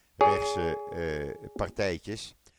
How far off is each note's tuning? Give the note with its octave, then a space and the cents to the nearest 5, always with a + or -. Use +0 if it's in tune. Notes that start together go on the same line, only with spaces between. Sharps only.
G#4 +0 C#5 +45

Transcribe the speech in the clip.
rechtse uh, partijtjes